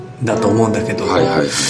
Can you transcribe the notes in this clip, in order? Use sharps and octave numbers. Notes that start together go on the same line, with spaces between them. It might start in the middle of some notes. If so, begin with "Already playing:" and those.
Already playing: F#4
A#2 F#3 A3
G#4
C3 E3 G3 C4 G4